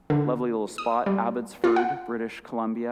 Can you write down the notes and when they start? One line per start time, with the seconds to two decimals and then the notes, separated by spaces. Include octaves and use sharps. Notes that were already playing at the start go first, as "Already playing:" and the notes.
0.10 D3
0.78 D#6
1.06 G3
1.64 F4
1.76 F#5